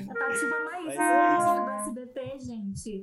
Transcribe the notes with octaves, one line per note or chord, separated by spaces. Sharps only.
A#4
D#4 F4
G#3